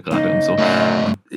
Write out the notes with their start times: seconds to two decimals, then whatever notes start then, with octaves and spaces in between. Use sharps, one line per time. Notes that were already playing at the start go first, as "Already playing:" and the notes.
0.11 C#3 A#3 D#4 D#5
0.58 F#2 A3 D5 F5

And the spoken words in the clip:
gerade und so und